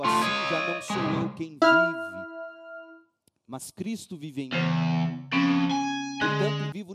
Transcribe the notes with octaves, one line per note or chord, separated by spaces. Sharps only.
A3 F4
C#5 D#5
C2 G#3
E4 F6
E2 C#3 C5
F2 B3 C#4
G#5
D3 G#3 G#4 C6